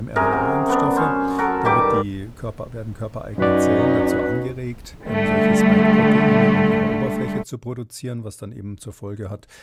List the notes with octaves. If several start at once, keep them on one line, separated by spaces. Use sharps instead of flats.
F#2 C3 G#4 A#4
F#4
B3 D4
C#4 C5
F#4 A4 A#4
G2 D#3 G4 D6
F#2 C#4 D#4 F#4 B4 D5
D3 G3 A3